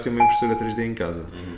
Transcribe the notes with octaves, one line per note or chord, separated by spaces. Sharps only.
G#5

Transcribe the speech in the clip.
ter uma impressora 3D em casa